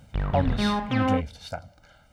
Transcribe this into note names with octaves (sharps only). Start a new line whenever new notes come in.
G1
F#2
E1
G#3
C4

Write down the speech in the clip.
anders in het leven te staan,